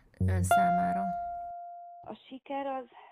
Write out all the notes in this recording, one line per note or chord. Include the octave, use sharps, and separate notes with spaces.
F#2
F5